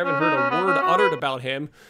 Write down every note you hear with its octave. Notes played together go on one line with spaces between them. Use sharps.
C#4
D#4
C#4
B3
C#4
F#4
B4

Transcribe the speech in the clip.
I haven't heard a word uttered about him.